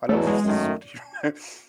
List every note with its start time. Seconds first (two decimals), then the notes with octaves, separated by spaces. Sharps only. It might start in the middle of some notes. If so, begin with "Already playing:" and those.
0.09 E2 B2 F#3 A3 B3 E4
0.27 G#3
0.45 F#2 D#3 A3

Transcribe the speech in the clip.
Hallo? Sie, sie sucht dich.